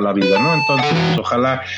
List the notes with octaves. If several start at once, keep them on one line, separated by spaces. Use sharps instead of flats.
B4
A5
A4 F#5
E3 F#4